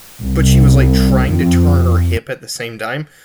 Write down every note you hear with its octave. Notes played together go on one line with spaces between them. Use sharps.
C2
F2